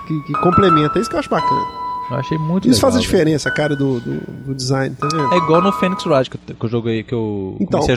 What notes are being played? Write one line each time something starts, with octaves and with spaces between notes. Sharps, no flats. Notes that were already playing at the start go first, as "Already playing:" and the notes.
Already playing: C#6
D#6
E6
E6
B5
F#6
D#6
B5
C#6
D#6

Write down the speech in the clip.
Que, que complementa. É isso que eu acho bacana. Eu achei muito Isso legal. faz a velho. diferença, cara, do, do, do design, tá vendo? É igual no Phoenix Wright que eu, que eu joguei, que eu Então, comecei a